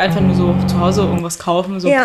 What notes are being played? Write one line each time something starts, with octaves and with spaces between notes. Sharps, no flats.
E3
C#2 F#2 C#3 F#3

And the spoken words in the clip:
einfach nur so zu Hause irgendwas kaufen, so Ja.